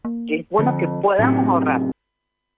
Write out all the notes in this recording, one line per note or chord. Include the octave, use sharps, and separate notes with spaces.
A#3
F2 D3
F#2 A2 C3